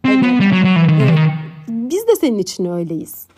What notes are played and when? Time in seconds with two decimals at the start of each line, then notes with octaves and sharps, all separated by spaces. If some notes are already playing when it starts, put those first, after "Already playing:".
0.05 C4
0.23 B3
0.40 G3
0.52 F#3
0.64 F#3
0.76 E3
0.88 D#3
1.00 C3
1.08 E3
1.13 D#3